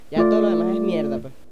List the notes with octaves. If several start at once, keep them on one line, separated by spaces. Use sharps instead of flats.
A3 F4 D5